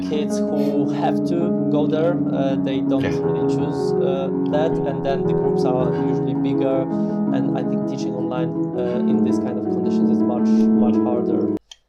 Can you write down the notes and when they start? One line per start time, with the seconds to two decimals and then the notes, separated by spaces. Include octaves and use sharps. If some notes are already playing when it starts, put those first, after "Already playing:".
Already playing: F#2
0.12 G#3
0.30 G#3
0.48 G#3
0.66 D3
0.85 D3
1.04 G#3
1.22 F#2
1.40 G#3
1.58 D3
1.76 F#2
1.94 D3
2.13 F#2
2.31 F#2
2.50 F#2
2.68 F#2
2.86 C#3
3.05 E2
3.23 E2
3.41 C#3
3.59 E2
3.78 F#3
3.96 F#3
4.15 F#3
4.34 C#3
4.51 E2
4.70 E2
4.88 E2
5.07 F#3
5.25 E2
5.44 F#3
5.61 C#3
5.80 E2
5.98 C#3
6.16 C#3
6.35 C#3
6.54 E3
6.72 E3
6.90 G#3
7.09 G#3
7.27 C#3
7.45 E3
7.63 G#3
7.81 E3
8.00 E3
8.19 E3
8.37 E3
8.55 E3
8.73 F#3
8.92 A3
9.10 G#2
9.28 E4
9.47 G#2
9.65 F#3
9.83 A3
10.02 G#2
10.20 E4
10.38 A3
10.57 A3
10.75 G#2
10.94 E4
11.12 F#3
11.30 G#2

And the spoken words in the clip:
kids who have to go there uh, they don't Yeah. really choose uh, that and then the groups are usually bigger and i think teaching online uh, in this kind of conditions is much much harder